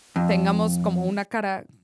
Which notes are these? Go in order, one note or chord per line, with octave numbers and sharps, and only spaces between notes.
F2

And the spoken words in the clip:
tengamos como una cara